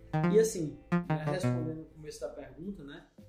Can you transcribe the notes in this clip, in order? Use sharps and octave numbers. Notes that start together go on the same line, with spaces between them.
D#3
F3
F3
D#3
D3
B2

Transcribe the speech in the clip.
E assim, né? respondendo no começo da pergunta, né?